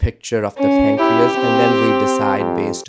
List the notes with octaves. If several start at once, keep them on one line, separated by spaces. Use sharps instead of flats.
C#4
E4 G4
C4
F2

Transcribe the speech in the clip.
picture of the pancreas and then we decide based